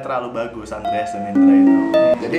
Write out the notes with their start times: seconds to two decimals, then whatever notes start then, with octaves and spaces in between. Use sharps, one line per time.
0.85 F5
1.35 C#4
1.67 E4
1.94 D#5